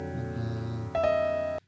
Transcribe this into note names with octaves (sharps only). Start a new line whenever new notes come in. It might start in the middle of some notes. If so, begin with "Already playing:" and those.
Already playing: F2 D3 F#3
E5
D#5